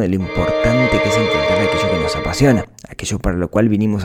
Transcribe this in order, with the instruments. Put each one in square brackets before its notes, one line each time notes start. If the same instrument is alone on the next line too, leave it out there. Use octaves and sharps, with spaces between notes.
[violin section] D#4 A4 A#4 C#5 D6 C7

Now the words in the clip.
De lo importante que es encontrar aquello que nos apasiona, aquello para lo cual vinimos